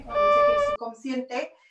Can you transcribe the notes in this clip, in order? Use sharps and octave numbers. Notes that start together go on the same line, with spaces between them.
D5